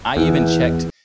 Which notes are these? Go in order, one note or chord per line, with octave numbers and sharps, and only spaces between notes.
E2